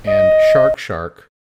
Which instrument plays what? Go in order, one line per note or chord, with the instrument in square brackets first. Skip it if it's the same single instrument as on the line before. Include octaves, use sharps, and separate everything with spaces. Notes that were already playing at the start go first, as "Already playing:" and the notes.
[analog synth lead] D#5